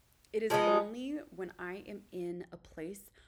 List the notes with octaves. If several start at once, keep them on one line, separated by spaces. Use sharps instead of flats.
F3 G#3 B3 D#4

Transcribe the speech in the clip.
it is only when I am in a place